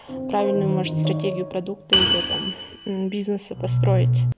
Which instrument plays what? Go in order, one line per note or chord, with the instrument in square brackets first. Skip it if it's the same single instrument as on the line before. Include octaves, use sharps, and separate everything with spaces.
[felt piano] C4
C5
D#3
D#4
D#3
C#5
[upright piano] F#7
[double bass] B1 B2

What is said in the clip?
правильную, может, стратегию продукта или там бизнеса построить.